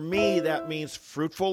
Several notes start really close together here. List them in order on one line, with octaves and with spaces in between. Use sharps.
E4 E5 C5